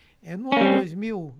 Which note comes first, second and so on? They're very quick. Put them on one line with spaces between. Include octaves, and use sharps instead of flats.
C#4 A#3 G3 C4